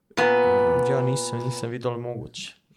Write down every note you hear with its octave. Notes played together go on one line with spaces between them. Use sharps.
A#2 B3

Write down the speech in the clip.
Uh, ja nisam, nisam vidio, ali moguće.